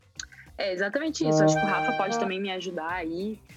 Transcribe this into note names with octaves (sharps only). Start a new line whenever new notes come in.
D#3
G5
A#3